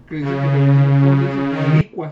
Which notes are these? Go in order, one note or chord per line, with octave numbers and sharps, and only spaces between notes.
C#3
C#3
D#3